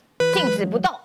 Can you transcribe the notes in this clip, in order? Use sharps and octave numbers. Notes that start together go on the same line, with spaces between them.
E3 B4
F#3
G#3
F#3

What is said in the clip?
静止不动。